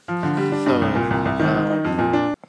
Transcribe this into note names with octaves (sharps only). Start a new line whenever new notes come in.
F3
D3
G3
D4
G2
C2
A#2
C2
C2
D#3
D#3
D#4
F2
A#2
D4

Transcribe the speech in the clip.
so um